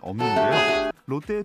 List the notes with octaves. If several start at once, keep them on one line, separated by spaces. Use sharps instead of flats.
F#3 A4
A3 D4 G4
F#3 G#4
A3 D4 G4